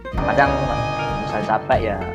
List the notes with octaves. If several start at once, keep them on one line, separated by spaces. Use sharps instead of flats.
G1 C#3 D5 D#5 G#5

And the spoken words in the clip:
kadang misalnya capek ya